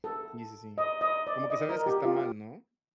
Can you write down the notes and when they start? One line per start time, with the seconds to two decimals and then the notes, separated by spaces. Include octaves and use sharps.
0.04 A4
0.78 D#5
1.01 D#5
1.27 D5
1.50 D#5
1.69 A#4
1.86 G4
2.05 F4